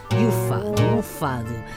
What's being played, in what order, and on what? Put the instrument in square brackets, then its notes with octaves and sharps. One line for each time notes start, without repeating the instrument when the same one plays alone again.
[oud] A#2 [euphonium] F#3
[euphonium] G#3
[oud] A#2